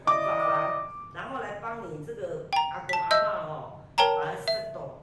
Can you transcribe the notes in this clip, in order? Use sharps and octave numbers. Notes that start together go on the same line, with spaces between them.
E4 D5 D#5 D6
G5 A#5
A5 B6
D#5 E5 E6 G6
A#4 C#5 G5 A5 A#5
E5